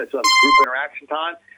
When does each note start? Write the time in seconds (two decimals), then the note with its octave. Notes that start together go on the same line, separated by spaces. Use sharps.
0.24 C6